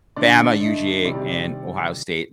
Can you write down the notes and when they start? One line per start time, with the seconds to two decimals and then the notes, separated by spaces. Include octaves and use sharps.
0.16 D3 A3 D5
0.60 D3 A3 D#5
1.05 C3 D#3 G3 D5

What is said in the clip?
Bama, UGA and Ohio State.